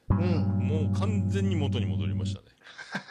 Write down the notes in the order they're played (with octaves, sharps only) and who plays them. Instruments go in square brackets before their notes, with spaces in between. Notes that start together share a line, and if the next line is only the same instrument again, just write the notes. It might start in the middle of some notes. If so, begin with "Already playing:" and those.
[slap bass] G2 A#2 F#3